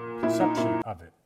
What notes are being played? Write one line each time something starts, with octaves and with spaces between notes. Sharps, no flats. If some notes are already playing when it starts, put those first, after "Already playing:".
Already playing: A#2
A#2 E4
D#4
A#2 E4